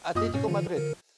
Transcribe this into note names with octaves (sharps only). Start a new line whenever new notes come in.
F#2 A#2 D#5 D#6
G#2 B2 C#4
D3 E3 F3
D3 A#4